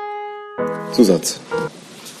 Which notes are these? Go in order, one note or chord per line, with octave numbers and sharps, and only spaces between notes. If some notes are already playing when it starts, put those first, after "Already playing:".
Already playing: G#4
E3 G#3 B3
E3 A#4